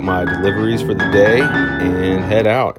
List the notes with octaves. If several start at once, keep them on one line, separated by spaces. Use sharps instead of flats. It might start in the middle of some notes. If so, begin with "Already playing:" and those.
Already playing: C#2
F#6
C#3
G#6
E1 A6
D#2
F#1 G#6
A6
E2 G#6
F#6
C#2 A6
C#3
B1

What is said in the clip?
my deliveries for the day and head out.